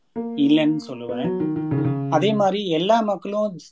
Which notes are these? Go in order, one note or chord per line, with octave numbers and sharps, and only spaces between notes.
A#3
B3
F#3
D#3
D#3
C#3
D#3
C#3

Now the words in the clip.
இல்லைன்னு சொல்லுவேன். அதே மாதிரி எல்லா மக்களும்